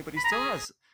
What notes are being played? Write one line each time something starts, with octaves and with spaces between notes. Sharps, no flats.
B5
A#5
G#4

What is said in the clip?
But he still has